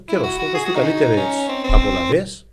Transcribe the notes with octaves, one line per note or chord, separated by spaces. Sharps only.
E4
F#4
F#4
G#4
F#4
D#4
C#4
C4
C4